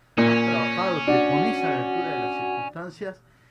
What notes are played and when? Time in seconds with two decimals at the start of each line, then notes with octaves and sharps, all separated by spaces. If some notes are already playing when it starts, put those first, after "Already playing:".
0.18 A#2 C#4
1.07 D4 F#4 F#5